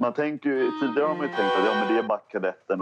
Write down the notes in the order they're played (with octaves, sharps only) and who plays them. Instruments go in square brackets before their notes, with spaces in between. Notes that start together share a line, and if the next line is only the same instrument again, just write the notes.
[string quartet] D#4
F3
[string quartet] F#4 B4 [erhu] G5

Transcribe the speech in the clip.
Man tänker ju, tidigare har man ju tänkt att ja, men det är bara kadetten